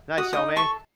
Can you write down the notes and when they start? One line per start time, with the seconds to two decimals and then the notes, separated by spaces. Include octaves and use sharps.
0.17 F#4 D#6
0.33 D#4 D#6
0.56 A4 C#6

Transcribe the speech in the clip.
那小梅，